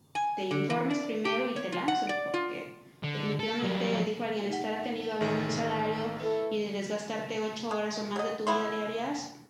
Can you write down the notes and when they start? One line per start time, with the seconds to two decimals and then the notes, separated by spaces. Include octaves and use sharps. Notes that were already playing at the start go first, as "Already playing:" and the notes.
0.15 G#5
0.51 D3
0.70 E3
0.91 D5
1.25 G4
1.56 C#5
1.72 F4
1.88 F#5
2.09 D5
2.34 F4
3.03 D3
3.40 A4
3.63 F#3 G3
4.50 D#4 F#5
5.21 A1 D#3 G#4 E5 G#5
6.20 A3 E4 A4 B4
7.71 G#3
8.16 F#3 D#5
8.47 C#3 B3 E4 C6